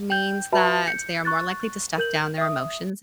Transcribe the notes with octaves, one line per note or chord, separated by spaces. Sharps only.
G5 G6
F#4 B4 E5 A5 B5
G6 C#7
C#6 F#6 A6
A#4 G6 F#7
E5 D#6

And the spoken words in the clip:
means that they are more likely to stuff down their emotions